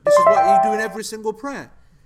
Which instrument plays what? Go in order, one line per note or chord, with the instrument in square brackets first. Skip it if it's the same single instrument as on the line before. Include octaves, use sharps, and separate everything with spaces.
[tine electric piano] D5
C6
E5
G5